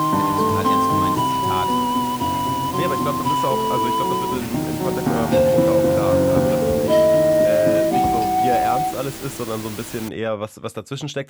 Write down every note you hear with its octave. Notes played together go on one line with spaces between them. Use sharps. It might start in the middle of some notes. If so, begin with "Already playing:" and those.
Already playing: D#3 C6
G2
A3
C4 C6
D#3
C2 B5
F#3
B3
B2
F#1 B5
C3
F#3 C6
E2
C3 B5
A3
E4
F#3
E1
D#3
F#3
D#2
F#1 C5
E3
F#1
F#2
D#2
A3
E4 D#5
D#3
A1
E3
G3 F#5